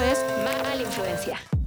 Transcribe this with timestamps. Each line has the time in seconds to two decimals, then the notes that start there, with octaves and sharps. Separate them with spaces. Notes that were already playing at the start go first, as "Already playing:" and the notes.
Already playing: C4 C5
0.10 A3
0.28 A3
0.47 A2
0.66 D#3
0.85 A#3
1.04 G3